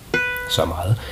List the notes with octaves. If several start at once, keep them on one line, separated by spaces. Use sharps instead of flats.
B4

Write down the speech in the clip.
Så meget,